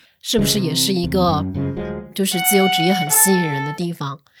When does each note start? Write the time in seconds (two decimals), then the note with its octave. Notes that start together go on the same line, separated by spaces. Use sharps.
0.38 C#3 E3 F3 G#3
0.53 C3 E3
1.03 E2 C3
1.29 F#2
1.54 F#2 C#3 F3 G#3
1.76 D2 F3 F#3 G#3
2.33 F#5
3.09 A4